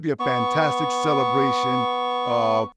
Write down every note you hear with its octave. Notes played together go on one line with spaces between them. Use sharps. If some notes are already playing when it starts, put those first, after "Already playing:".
B3 C#6